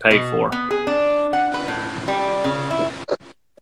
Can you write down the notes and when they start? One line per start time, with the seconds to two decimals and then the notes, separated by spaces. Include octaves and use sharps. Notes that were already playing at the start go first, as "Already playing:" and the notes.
0.11 B2
0.52 B3
0.71 G#4
0.87 D4
1.33 F#5
1.54 B4
1.68 A2
2.08 G3
2.44 C#3
2.71 E4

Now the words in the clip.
paid for.